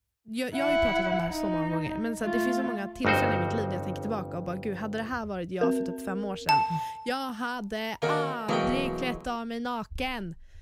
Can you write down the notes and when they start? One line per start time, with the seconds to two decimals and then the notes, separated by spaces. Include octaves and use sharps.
0.54 E4 F#5
1.31 D#4
2.23 A3 F4
3.05 G1 F2 D#4 F#4 C5
5.61 C4 A#4
6.49 A5
8.02 D#3 A#3 C#4 F#4 A#4
8.48 B2 E3 F#3 G#3 A#3 G5